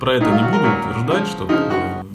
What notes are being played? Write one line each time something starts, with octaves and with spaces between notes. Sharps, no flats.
A#2 F#3 D#4
F4
F#4
A#4
A#2 F#3 F#4
C#3 F3
C#3 F3 D#4
F#4